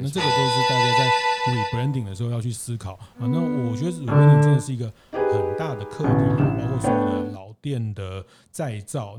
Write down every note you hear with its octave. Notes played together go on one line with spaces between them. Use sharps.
B4 A5
B3
D3
D#4 G4 G#4 B4
E1 A1 B2 D3 C#4
A1 E7
A3 B3 D4 B4 C#5 G5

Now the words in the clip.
那这个都是大家在 rebranding 的时候要去思考啊。那我觉得 rebranding 真的是一个。很大的课题哦，包括所有的老店的再造。